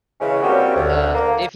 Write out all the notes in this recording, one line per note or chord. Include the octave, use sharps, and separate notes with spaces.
C#3 E3 G#3 C#4
G3 A#3 C4 C#4 F#4 G4
D2
A#3